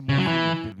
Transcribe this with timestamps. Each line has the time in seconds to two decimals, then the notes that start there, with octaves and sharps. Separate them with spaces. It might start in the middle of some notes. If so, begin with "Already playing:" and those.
0.09 C#3
0.18 F#3
0.27 E3